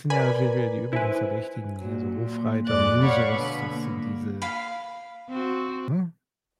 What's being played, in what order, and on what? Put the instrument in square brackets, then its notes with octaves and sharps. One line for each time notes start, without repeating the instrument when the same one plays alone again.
[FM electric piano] A#4 B4 D5 [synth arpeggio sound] G#5 B5
[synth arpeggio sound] E4 B4 [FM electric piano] C5 G#5
[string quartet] A#2 F#3
A#2
F2 G#3 D5 D6 F#6 A6
C#5 D5 F5 F#5 B5 C#6
B2 D3 B3 B5
A#3
[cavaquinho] F5 B5
[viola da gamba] C4 F#4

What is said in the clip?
sind ja natürlich wieder die üblichen Verdächtigen, hier so Hofreiter und Jusos, das sind diese. Hm?